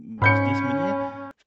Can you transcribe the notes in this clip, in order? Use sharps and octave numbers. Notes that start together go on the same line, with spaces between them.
G#2 C#4 B5 G6 C#7